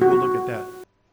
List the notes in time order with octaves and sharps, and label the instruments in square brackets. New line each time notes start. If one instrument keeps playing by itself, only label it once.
[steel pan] F#4